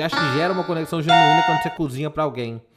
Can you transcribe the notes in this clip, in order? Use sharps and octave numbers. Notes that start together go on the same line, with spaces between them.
C#4 D4
F5 F#5 A#5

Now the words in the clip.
Acho que gera uma conexão genuína quando você cozinha para alguém.